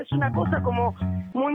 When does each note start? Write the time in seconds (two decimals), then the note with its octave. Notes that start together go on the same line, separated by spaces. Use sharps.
0.12 C#3
0.23 A#2
0.34 G#2
0.45 F#2
0.57 F#2
1.01 F#2